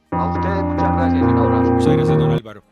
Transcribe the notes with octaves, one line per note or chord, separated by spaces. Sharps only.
F2
F2
D4
F2
C4
A#2
C4
A#2
D#3
D#2